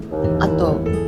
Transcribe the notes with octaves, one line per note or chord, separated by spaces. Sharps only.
D#2